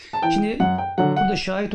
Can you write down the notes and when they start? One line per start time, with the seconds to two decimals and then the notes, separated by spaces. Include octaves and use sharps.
0.13 A5
0.22 E3 G5
0.60 F#2 F#5
0.78 G5
0.98 D3 F#3 F#5
1.16 F#5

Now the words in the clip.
Şimdi burada şahit